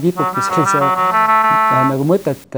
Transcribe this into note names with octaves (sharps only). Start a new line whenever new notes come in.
F#3
G3
F#3
G3
F#3
F#3
A3
A3
A3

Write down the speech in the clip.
kipubki sellise Äh, nagu mõtet